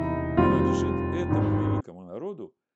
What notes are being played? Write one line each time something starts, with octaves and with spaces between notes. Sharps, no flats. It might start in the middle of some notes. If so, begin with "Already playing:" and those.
Already playing: E1 E2 C3 D#4 E4
F1 D#2 D#3 G3 C4 F4
G#1 G2 D#3